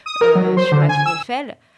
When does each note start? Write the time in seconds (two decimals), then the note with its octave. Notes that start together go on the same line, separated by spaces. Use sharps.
0.06 D#6
0.21 A#4
0.35 F#3
0.57 C5
0.72 D3
0.89 G#5
1.06 E6